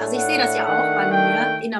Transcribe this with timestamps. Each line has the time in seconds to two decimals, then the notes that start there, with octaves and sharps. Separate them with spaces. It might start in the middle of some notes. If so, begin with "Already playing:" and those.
Already playing: A2 A3 D4
0.16 F#5
0.64 D#3 A3 D4 F#5
1.12 G5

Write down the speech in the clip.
Also ich sehe das ja auch bei mir in der